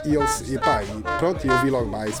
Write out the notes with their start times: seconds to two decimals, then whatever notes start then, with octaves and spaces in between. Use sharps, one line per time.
0.20 A4
0.62 A4
1.06 F4
1.48 F4